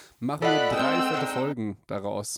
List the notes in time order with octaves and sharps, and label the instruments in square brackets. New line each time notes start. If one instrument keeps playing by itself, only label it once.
[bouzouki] D4 F4 [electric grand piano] A4 D#5 F#5 [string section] B5 F#6
[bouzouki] G#3 [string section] C4 G5 E6
[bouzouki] G#3 D4 D#4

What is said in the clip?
machen wir drei fette Folgen daraus.